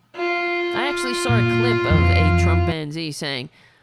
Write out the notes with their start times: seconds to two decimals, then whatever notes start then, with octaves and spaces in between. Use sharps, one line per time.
0.16 F4
1.29 A#2
1.90 F2 E3